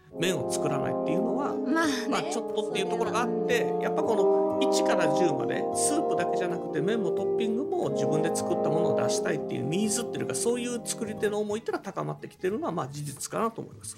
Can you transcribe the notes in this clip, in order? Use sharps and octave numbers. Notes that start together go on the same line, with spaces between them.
C3 F3 G#3 C4 F4
D3 G#3 D4 G#4
D3 F3 G#3
C3 G3 C4 D#4 G4
C3 D#3 A#3 F4
F3 A#3 D4 G4
A#2 G#3 C4
G#2 F3 C4 G4
D#3 G3 C4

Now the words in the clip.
麺を作らないっていうのは、まあね、まあちょっとっていうところがあって、やっぱこの 1から10までスープだけじゃなくて麺もトッピングも自分で作ったものを出したいっていうニーズっていうかそういう作り手の思いっていうのは高まってきてるのはまあ事実かなと思います。